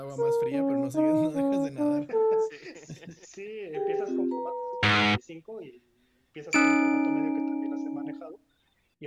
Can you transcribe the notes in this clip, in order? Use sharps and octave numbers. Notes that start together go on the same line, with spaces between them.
A#4
C#4
D#4
C#4
D4
A4
G4 G#4 G5
C4 F4 G4
B4 A#5
G#2
C#4 D#4 D7